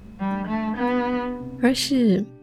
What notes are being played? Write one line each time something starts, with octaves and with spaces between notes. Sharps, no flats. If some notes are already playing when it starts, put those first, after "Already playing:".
G3
A3
B3